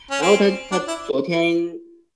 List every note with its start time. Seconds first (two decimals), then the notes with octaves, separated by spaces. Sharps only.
0.11 C#4
0.22 C4
0.72 D4
0.88 E4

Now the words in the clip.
然后他他昨天